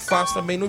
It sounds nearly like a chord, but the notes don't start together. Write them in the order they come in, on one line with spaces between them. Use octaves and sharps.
F#6 G5 C#6 G6